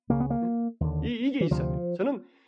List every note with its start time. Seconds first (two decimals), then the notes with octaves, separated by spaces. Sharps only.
0.09 C#2 C#3 A#3
0.20 B3
0.30 A#3
0.80 D#2 D3
1.40 E3
1.50 D2 C3 F3